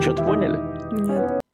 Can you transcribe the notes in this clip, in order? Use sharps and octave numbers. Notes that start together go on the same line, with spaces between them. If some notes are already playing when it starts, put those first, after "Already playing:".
Already playing: E1 E2 D#3 G4
E4
D#4
C#4
B3
C#4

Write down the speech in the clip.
что-то поняли? Нет.